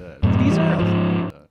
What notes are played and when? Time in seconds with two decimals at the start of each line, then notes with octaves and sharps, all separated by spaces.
0.23 F#2 A2 C3
0.50 E3 G3
0.79 G#2 F3